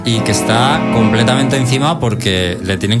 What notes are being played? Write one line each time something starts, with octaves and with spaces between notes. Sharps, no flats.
F#3 A3 C4 D#4 F#4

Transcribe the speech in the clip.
y que está completamente encima porque le tienen